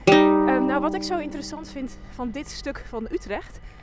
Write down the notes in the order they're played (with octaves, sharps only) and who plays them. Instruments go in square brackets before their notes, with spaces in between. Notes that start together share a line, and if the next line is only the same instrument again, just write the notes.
[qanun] G3 D#4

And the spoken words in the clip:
Ehm, nou, wat ik zo interessant vind van dit stuk van Utrecht.